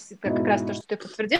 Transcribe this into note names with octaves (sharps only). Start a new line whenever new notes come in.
G#2 B2 B3 E4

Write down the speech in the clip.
как раз то, что ты подтвердил.